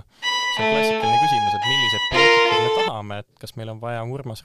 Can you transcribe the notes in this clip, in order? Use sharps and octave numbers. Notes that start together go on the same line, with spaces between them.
B5
A3
G#5
B5
F4 A#4
A4